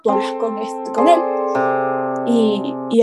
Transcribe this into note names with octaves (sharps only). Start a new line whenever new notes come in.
C4 A4
G#4 A4 C5 D5
C3